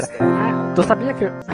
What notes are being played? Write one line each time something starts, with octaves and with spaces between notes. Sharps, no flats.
C3 F3 C4 F4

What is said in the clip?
mistério. Ah, tu sabia que eu,